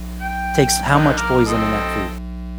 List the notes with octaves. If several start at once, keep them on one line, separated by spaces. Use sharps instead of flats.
G5
D3 D#3 D#4
A#5 D6 F6
C4 A4 D#5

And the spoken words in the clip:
takes how much poison in that food?